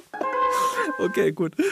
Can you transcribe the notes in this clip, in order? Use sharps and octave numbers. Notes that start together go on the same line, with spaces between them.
G#5
C5
B4
C5